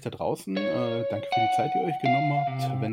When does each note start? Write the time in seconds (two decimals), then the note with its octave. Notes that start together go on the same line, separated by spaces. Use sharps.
0.57 C#5
1.32 F#5
2.06 F5
2.47 C3